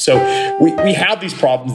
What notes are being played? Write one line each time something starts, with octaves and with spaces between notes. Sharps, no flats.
G4
D#5